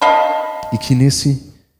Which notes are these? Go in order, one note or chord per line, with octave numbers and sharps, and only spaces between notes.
D#5 F5 A5 B5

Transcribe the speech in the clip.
E que nesse